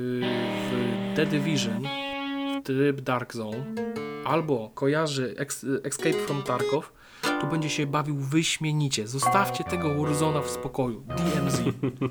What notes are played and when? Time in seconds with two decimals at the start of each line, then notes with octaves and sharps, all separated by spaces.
0.22 G3 D#4
1.85 C#4
3.52 A3
3.77 A#3
3.96 D3
4.30 F3
5.99 F#4
6.12 G#3
6.27 G3
6.46 G#3
6.60 G#4
7.23 B3 D4 F4 G5
9.23 B2 C4 F#5 C#6
9.66 F2 D5
10.00 B2
11.10 D#2 F3 F#3 D#5